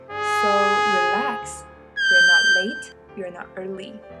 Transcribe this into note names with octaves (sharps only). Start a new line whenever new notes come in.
G#4
G6